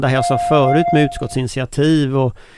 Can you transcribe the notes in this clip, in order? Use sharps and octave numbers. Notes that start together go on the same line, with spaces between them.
F5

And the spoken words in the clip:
Det här jag sa förut med utskottsinitiativ och